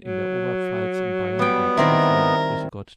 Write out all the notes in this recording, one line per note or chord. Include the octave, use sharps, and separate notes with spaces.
F#3
G3 B3 G5
D#3 C4 E4 A#4